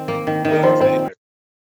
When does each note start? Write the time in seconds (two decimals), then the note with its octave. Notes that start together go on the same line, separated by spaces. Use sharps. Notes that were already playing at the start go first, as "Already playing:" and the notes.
Already playing: D#3 C4
0.08 A#3
0.27 D#3
0.45 D#3
0.51 A#4
0.63 F3 C5
0.80 C4 C5